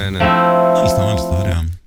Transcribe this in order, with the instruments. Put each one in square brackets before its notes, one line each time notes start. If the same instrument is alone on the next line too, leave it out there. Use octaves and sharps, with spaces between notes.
[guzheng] F3 A3 C4 E4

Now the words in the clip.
Ναι, ναι. Μάλιστα, μάλιστα, ωραία.